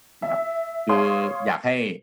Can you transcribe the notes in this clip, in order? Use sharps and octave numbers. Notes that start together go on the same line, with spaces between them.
E5
C#5 F5 C6 D#6